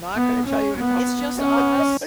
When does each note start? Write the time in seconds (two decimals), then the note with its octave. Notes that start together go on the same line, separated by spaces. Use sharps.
0.16 B3
0.47 C#4
0.79 B3
1.40 C#4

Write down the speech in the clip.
not going to tell you in public. it's just us